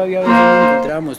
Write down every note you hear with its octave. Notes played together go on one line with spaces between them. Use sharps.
A#3 C5